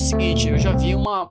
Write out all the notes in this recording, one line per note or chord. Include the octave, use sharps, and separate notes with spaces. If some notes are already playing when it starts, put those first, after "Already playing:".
Already playing: D2 C4
A3
A#2
C2
C4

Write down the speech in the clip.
seguinte, eu já vi uma